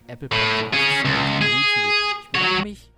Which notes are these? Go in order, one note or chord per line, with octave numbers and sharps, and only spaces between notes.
A2
C#4 G#4
C#2
G#4
F#3 C#5